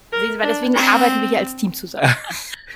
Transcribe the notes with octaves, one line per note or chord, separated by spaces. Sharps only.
A#4
D4
C4